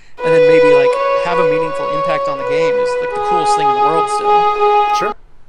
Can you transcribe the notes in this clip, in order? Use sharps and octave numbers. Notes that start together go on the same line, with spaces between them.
B4
C#5
B4
C#5
B4
G#4
G#4
G#4